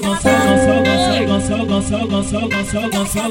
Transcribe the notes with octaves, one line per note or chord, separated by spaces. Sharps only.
F#2 C4 C5 G#6 C#7